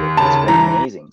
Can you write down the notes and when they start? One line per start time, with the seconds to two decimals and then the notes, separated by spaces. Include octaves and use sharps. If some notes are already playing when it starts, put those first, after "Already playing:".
Already playing: D#2
0.17 C#3 A5
0.48 E3 A#5